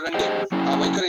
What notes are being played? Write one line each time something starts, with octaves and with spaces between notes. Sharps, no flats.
G4 G#4 C5 D#5 G5
F#3 C#4 E4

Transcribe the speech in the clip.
చూడండి. ఆ వైఖరి